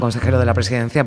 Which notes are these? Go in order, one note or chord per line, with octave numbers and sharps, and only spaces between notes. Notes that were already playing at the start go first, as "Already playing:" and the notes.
F#2